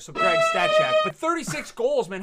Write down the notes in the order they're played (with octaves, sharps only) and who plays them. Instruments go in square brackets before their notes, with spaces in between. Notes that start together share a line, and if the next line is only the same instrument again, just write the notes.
[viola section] E5
D#5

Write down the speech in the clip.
So Greg stat check, but 36 goals, man.